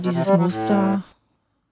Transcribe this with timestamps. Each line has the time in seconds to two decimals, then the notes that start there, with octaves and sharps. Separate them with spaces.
0.01 B2
0.13 C3
0.25 G3
0.37 F#3
0.49 A2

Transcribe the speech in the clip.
dieses Muster,